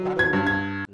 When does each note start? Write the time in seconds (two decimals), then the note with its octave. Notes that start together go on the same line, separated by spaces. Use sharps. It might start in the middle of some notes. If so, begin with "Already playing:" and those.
Already playing: F#3
0.19 G#6
0.33 G2
0.47 G#6